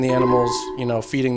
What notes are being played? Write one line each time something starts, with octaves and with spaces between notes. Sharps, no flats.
F4
F#4
D#4